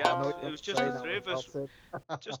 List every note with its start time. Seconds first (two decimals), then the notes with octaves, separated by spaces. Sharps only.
0.05 F3
0.77 B3